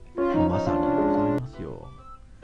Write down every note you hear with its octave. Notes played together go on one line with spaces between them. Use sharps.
C#4 F4
F3 D#4
C#4 D#4
D4 F4
C#4
G#3
F4